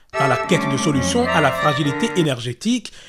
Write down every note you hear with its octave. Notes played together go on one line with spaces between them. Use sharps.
G4 A4 E5 E6
D3 G3 A3 C#4 D6
F2 F#3 C#4
C5 D5 E5 A#5
D5 A#6
D3 A#4